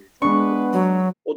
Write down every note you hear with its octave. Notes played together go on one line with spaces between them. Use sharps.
G#3 B3 D4 B4 C#6
F#3